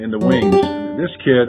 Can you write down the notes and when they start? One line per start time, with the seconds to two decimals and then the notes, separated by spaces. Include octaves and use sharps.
0.21 F#3
0.31 A#4
0.42 G4
0.52 G4
0.63 D4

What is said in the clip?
in the wings. This kid,